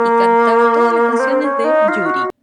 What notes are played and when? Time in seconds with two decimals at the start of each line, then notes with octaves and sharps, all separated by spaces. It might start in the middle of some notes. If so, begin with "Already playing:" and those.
Already playing: A#3
1.20 C4
1.43 C#4
1.64 D#4
1.88 F4
2.06 F#4